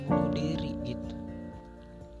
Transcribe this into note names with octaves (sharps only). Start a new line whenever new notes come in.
C2 F2 A#3 D4 C#5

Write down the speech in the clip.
bunuh diri gitu.